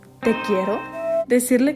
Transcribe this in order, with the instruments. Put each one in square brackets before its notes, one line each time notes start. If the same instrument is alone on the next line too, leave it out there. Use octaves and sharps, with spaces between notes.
[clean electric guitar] C4 D#4 C5
[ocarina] E5